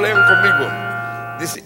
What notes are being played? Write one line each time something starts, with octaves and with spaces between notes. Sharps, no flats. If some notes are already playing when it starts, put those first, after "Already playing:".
Already playing: A#2
F6
F#6
F6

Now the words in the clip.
lean conmigo. Dice,